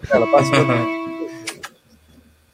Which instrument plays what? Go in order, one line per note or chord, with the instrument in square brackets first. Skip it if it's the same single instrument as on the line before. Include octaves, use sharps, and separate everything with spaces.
[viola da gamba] E4 [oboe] C#6